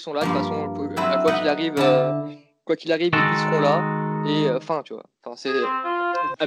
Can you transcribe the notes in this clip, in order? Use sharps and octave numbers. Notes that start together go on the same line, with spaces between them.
G2 F3 A#3
F#3 C4 E4 A4 B4
B3 D#4 B4 D#5 F#5
D3 E4 A4 A5
D#3 G#3 F#4 A4
G#4
C4
F4
C5